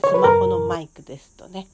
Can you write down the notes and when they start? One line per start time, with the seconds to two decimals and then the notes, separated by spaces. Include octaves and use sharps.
0.04 C#5
0.14 B4
0.24 F#2 A#4